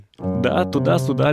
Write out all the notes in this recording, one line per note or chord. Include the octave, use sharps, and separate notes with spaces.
F#2
C3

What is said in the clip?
Okay. Да, туда-сюда